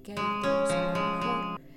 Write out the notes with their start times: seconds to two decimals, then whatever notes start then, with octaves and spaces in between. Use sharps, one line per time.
0.17 G#3
0.43 C#4
0.69 F3
0.95 G#3
1.21 G#3